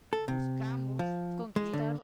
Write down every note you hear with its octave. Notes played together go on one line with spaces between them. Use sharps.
A4
C3
F3
G#3
D3